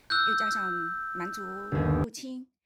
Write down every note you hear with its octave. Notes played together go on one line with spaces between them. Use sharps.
E6 F#6 G6
G1 D#2